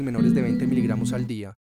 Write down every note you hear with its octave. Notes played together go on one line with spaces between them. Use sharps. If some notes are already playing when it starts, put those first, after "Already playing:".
D3 F3 G#3 A#3
B3
B2 G#3 B3
B3